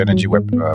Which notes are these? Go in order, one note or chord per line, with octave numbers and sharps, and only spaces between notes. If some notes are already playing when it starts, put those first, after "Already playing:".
Already playing: G#2
F#3
G#3
B3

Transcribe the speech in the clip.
Energy Web uh,